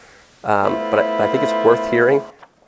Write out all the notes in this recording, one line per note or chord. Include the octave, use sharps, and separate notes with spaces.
A3 B3 E4 F4 C5